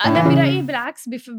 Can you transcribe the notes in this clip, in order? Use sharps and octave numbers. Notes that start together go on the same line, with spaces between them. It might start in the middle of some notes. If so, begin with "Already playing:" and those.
A2
E3
C#3